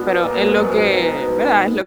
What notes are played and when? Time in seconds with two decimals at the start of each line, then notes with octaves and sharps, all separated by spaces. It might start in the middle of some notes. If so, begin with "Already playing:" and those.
Already playing: B2 D3 B3 D4
0.23 A#2 A#3
0.34 B2 B3
0.46 G#2 G#3
0.57 F#2 F#3
0.68 G#2 G#3
0.80 D#3
0.91 D#3
1.02 B2
1.15 B2
1.26 B2